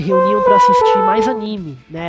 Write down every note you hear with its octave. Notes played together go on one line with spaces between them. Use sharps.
C5
B4
A4